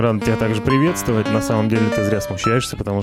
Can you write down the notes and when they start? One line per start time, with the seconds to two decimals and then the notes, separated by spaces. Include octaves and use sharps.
0.21 A#3
0.70 C6
0.87 G2
1.25 C#4
1.75 A#3
1.92 D5
2.44 E6